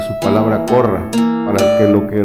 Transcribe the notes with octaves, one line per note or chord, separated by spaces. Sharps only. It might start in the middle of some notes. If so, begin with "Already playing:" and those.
Already playing: E5
E3 A#3
A2
E3 A#3
A2 D5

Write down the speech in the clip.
su palabra corra, para que lo que